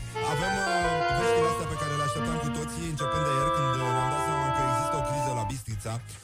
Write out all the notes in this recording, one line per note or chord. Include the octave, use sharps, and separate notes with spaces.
A4
B4
G5
F4
B4
F4
A#3
C#6
D5
A#3
E4 C5 D6
G4 A5
D4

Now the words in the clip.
Avem uh, veștile astea pe care le așteptam cu toții începând de ieri, când uh, ne-am dat seama că există o criză la Bistrița.